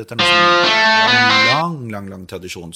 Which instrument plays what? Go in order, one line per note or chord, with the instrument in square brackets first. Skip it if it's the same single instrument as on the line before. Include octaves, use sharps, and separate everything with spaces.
[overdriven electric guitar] F3
A3
B3
C4